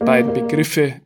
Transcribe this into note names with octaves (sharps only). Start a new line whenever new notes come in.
A#3
A#3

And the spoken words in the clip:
beiden Begriffe